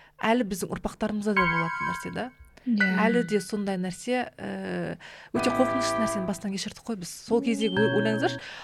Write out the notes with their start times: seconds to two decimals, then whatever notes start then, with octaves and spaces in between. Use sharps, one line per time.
1.36 B5 C6 F6 G6 G#6 C#7
2.80 F#6 B6
5.35 A1 B3 E4 G4 D#7
7.28 A#3 C4 C#4
7.61 G7
7.77 B2 C#4 C#5 A#5 G6 G#6
8.00 E4